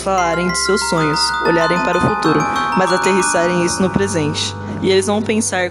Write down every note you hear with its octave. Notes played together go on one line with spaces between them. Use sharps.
C6 C7
F6
C6 B6
F6
A#5
D#6 F#6
A#5
D#6 F#6
A5 A6
C6 D#6 F#6
A5 D#7
C6 D#6 F#6
G#5
C#6 E6 G6
G#5 D7
C#6 E6 G6
A#5
D6 F#6
A#5 D#7
D6 F#6